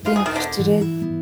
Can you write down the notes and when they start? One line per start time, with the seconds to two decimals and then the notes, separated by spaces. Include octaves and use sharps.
0.06 F4
0.16 G#4
0.26 D#3
0.36 D3